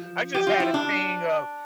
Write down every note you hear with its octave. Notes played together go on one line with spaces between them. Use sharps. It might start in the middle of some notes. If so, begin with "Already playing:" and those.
Already playing: F3
G4
F4
E4
D4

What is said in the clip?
i just had a thing of